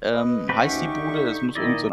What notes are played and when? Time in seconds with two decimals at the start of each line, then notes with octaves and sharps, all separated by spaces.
0.12 B4 D#5
0.49 C4 G4 B4
0.62 D2 C#4 D#4 G4 E5 F#5 C#6
0.94 D3
1.55 A#2 D#3 D#4 E4 D5 D#5